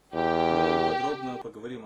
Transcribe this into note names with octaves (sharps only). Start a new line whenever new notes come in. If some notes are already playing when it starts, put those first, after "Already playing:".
E2 G4